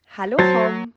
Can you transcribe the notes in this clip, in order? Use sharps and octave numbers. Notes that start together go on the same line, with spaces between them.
F#3 C5 A5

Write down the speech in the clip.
Hallo vom.